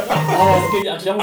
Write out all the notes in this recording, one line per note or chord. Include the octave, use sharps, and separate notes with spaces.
D#3 A#5
A#5
G2 C6
C6